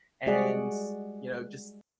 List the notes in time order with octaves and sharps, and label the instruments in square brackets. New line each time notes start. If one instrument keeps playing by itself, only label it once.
[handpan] G3 G#3 F#4 G#4 D5 F#5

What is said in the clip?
and you know just